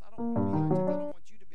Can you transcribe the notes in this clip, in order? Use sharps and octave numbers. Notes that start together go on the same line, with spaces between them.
A#3
G2
D#3
F#3
D4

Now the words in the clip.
I don't want to be hijacked. I don't want you to be.